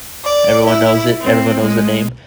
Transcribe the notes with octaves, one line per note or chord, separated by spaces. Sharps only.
D5
E4
C4
G#3